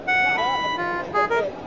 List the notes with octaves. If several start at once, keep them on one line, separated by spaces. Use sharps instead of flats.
F#5
B5
F4
G#4
A#4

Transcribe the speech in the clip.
مع إيه؟